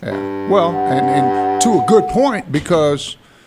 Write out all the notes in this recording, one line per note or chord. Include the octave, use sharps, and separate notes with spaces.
G2
F#5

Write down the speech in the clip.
Yeah. Well, and and to a good point because